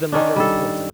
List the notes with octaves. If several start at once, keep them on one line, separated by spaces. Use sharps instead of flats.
D#3 C#4 D4
G3 A4